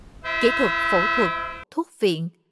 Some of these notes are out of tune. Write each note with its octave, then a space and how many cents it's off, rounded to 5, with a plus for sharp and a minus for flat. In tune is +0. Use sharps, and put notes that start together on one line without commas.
E4 +30 C5 -30 E5 -30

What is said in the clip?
kỹ thuật phẫu thuật, thuốc viện